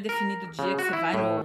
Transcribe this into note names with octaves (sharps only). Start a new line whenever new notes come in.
A#4
C#3
F#4
E4
A2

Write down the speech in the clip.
definido o dia que você vai no,